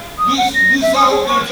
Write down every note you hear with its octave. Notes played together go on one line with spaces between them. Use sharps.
D#6
F#5
A#6
E5
D#6
G#4
C#6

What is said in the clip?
dos, dos arrogantes.